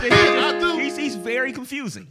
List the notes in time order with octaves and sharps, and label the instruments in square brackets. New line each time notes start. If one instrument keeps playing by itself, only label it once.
[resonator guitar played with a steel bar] G#3 F4